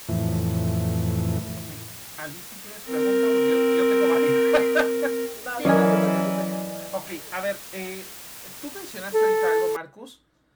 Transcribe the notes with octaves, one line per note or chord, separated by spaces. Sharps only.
F2 A2 E3
C4 A#4
E3 F#3 C#4 A#4 D5 D#5 G#5
A4